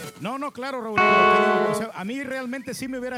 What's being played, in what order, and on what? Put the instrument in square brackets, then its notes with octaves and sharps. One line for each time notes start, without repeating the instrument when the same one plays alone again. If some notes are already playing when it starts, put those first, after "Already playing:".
[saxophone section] G#3 A3 [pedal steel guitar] F#4